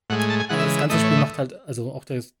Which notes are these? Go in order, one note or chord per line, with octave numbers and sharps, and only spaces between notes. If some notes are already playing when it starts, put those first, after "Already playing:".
A2 G#3 F#5
G#5
A5
G#5
C#3 E3 G#3 F#5
E5
E5
A2 E3 A3 D#5
C#5
E5
D#5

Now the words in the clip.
das ganze Spiel macht halt, also auch der,